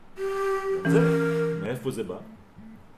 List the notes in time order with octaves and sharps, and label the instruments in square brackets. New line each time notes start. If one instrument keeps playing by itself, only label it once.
[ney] G4
[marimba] E3 C#4 [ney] A#4